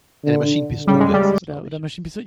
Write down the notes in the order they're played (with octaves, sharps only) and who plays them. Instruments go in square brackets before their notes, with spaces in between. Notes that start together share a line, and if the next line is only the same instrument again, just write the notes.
[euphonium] D3
[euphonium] C#3 [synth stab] G3
[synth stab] G#3
G3